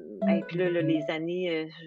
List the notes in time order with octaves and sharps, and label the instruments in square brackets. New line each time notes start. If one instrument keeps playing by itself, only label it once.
[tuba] G3 [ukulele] E5
[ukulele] C#5
B4
[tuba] E3
[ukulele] C#5
B4
[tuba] D3 [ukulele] C#5
[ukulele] E5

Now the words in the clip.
et puis là, là, les années, euh,